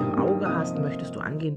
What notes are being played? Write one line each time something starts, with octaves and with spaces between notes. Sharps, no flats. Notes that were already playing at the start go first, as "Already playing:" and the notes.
Already playing: G2 D#3 G3 A#3 D#6
G2 D#3 G3 A#3
C3 F3 A#3 D#4 D#6
C3 F3 A#3 D#4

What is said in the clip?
im Auge hast, möchtest du angehen.